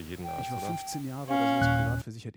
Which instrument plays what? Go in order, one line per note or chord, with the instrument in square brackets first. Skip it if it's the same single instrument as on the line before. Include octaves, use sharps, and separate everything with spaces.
[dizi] G5
[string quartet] C#4 [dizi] F5
[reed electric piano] D#2 A#2 F#6